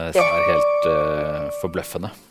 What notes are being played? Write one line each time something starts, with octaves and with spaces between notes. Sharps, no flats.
D5 C#6 D6 D7